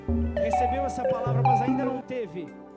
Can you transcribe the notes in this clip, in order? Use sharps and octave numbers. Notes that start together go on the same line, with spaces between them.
D#2
D5
F#5
C5
C3
G5
C4
B4